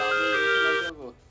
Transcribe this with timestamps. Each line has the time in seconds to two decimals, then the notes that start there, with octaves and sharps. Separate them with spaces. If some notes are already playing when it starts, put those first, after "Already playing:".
Already playing: G#4 C5
0.11 F6
0.32 G4 A#4 G6
0.55 G7